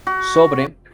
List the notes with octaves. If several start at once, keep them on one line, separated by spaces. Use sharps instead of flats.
F#4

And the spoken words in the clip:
sobre